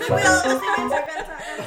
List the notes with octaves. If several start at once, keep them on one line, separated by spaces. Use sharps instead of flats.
G#2 C3 B4 C#5 E5 F#5
E2 D#4 C#5 C#6 F6
C4 C5 D#6
B5 C#6 D6
B3 G#4 B5 C6 D#6
C#5 D5 G#5 A#5